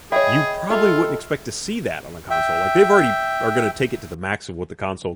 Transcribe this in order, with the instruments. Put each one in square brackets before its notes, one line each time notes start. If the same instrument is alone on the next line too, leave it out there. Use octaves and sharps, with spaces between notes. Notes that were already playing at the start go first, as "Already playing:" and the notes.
[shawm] G#4 [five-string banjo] C#5 E5 [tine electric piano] D#5 G5 B5
[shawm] F4 [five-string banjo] G#4 E5 [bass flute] A4
[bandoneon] E5 G5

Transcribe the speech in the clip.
you probably wouldn't expect to see that on a console. Like they've already are going to take it to the max of what the console.